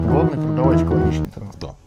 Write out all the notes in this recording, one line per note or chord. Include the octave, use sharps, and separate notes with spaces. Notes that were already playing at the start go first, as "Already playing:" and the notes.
Already playing: E2
D#3 F#4
D#3
E2 E4
D#2 F#4